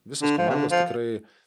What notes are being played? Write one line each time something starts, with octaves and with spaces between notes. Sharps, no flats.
D3
F3
C3
D3
F3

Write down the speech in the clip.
Visos komandos tikrai